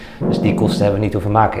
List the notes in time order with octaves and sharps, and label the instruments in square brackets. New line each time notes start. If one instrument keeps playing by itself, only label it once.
[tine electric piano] C#3 E3 F#3 G#3 A#3